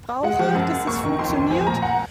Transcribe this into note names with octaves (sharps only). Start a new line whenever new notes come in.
G#3 F#5
F3
F#2
F#2
A#3 C#6
D#3
F2 C6
F2
F3 G#5
A#2 A#5
F#5